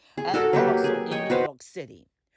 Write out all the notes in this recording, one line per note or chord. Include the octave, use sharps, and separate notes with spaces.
G#4
F#4 A4 A#4
F#3 A#3 G4 B4
G#4
C#5 D#5 G5
F#4 B4 C5 F5